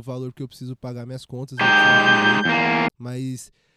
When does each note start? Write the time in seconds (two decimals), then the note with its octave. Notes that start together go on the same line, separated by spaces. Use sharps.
1.61 G#3 D#4 G4 G6
2.45 E2 A#3